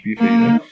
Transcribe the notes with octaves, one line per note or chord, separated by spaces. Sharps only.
A#3